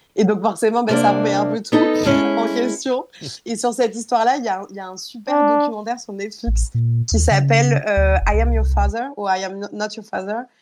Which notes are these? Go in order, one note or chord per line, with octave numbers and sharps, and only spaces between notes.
C3 A#3 D4
B3 D#4 A4 B4
G#3 C#4 E4
D4
A1
A#2
D#2
C#3
D2
F#1
C2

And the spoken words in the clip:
Et donc forcément, ben, ça remet un peu tout en question. Et sur cette histoire-là, il y, a un- il y a un super documentaire sur Netflix qui s'appelle I Am Your Father ou I Am Not Your Father,